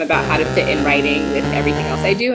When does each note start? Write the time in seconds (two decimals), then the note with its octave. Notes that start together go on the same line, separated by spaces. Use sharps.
0.13 C#2 C#3
0.24 C2 C3
0.34 B1 B2
0.46 C2 C3
0.78 C#2 C#3
1.44 D2 D3
1.76 D#2 D#3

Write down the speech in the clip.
about how to fit in writing with everything else I do.